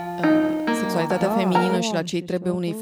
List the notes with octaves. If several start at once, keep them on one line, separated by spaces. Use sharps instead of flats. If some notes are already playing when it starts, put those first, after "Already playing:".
Already playing: F3
D#4
A#3
F3
A#3 A#4 A#5